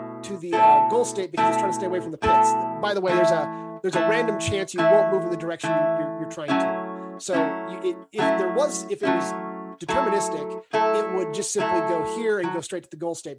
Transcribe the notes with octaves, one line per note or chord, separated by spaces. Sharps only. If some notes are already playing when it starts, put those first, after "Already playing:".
Already playing: B2 A3 E4
B2 A3 E4 A4
B2 A3 E4 A4
B2 A3 E4 A4
E3 A3 E4
E3 A3 E4
E3 A3 E4
E3 A3 E4
F#3 A3 C#4 E4
F#3 A3 C#4 E4
F#3 A3 C#4 E4
F#3 A3 C#4 E4
F#3 A3 E4 A4
F#3 A3 E4 A4
F#3 A3 E4 A4
F#3